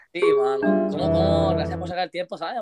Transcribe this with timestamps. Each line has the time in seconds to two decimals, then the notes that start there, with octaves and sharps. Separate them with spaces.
0.22 G4 G#4
0.63 B1 G3 D4 F4 E5
0.97 C2 F2 D3 E3 E5